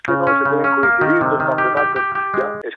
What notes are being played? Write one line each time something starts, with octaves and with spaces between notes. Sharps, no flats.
C#3
C#4
C#3
C#4
A#3
D#3
C3
D#3
G4
G4
G4
G4
G#3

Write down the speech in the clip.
que no, se pueden coincidir dos campeonatos. Ya, es